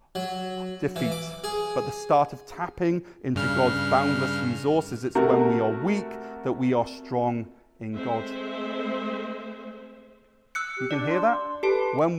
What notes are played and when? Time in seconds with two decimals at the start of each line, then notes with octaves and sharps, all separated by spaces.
0.15 F#3
0.96 E3
1.12 D6
1.44 G#4
3.35 G2 C#3 F6
5.15 C3 A3 F#4 A#4
7.95 G#3 A3 C4 C5 E5
10.55 E6 F#6 C#7
10.77 G4
10.91 D4 D5
11.10 C6
11.63 G4 A4 B4 A5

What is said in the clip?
defeat but the start of tapping into God's boundless resources. It's when we are weak that we are strong in God. You can hear that? When